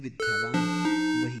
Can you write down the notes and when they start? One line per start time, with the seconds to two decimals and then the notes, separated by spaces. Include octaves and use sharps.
0.20 A4 F#6
0.54 F3 D4
0.85 D#4